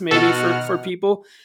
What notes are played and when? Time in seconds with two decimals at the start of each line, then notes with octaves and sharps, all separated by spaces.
0.11 B2 D#3 F#4 A4 F#5 F6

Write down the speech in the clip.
maybe for for people.